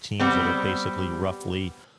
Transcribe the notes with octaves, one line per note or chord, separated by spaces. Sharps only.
G3 B3 C4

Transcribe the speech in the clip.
teams that are basically roughly